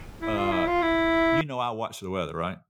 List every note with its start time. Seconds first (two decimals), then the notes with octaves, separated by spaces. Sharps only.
0.22 E4
0.37 F4
0.52 E4
0.67 F4
0.82 E4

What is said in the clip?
uh, you know, I watch the weather, right?